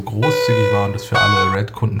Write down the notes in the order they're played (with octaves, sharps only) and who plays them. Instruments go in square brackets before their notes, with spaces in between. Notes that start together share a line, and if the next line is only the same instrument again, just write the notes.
[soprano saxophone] B4
[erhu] F#5 [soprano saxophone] C#6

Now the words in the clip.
großzügig war und das für alle Red-Kunden